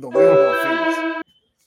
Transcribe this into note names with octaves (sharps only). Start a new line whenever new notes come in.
E4 G4 B4 C#5
G6